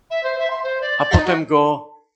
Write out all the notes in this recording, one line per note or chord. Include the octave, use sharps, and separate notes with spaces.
E5
C5
E5
C6
C5
D5
D5
D#4
F#4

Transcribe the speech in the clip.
a potem go